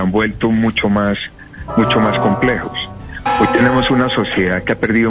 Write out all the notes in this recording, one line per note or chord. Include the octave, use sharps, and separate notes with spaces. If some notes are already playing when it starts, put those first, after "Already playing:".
E4 G#4 D5
B2 G#3 A#3
B2 G3 F#4
A#2 B3 C4 G#5